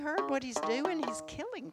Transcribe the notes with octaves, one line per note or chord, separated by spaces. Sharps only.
C#3
D3
D#3
E3
E3
D#3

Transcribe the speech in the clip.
heard what he's doing? He's killing